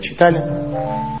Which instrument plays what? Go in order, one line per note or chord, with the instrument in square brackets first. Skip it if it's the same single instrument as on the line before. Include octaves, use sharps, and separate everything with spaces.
[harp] D3
C2
[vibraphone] C5 D#5 G5
A3 A5